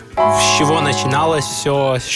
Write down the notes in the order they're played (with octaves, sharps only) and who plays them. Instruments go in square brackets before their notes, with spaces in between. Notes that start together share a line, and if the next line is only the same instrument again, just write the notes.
[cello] G#2 [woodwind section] F#4 C#5 C6 [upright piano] E5 B5 [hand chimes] G#5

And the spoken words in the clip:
С чего начиналось все?